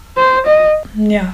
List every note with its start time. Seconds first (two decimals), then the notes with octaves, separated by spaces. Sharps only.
0.17 C5
0.47 D#5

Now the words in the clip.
Ja.